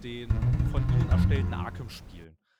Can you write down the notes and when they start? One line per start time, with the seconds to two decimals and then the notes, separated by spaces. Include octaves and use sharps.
0.30 A2
0.42 B2
0.53 D3
0.59 C3
0.65 D3
0.77 C3
0.89 B2
1.00 E2
1.11 F2
1.24 G2
1.35 F2